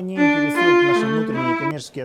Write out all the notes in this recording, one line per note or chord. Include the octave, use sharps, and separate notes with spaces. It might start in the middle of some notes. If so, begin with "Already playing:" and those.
D4
F4
A3
E4